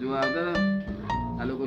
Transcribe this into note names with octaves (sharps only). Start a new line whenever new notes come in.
D5
G3 D5
G#3 D#4
A#1 F2 A#5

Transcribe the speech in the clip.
જોવા આવતો હતો. આ લોકો